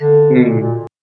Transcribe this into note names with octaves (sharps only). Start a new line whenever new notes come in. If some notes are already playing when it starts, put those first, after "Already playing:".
Already playing: D3
B2
A#2
A#2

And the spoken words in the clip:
हम्म